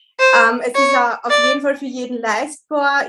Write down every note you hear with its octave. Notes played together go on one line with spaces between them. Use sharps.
C5
C#5
D5